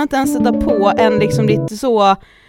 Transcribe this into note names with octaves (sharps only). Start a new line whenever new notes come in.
D4
A3
C#5
D5
B4
D#3
C#3
E4